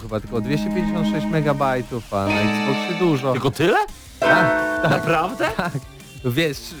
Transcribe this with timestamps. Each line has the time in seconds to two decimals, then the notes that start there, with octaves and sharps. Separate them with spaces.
0.25 G#3 D#4
2.26 G#3 D#4 A4 D5 F#5 E6 D#7
4.22 A3 D#4 F#4 B4 C5 E5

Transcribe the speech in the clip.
chyba tylko 256 MB, a na Xboxie dużo. Tylko tyle? Tak, tak. Naprawdę? Tak. Wiesz,